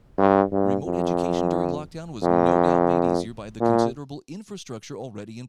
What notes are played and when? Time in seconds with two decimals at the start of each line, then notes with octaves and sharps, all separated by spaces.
0.18 G2
0.52 G2
0.86 F2
2.23 F2
3.61 A#2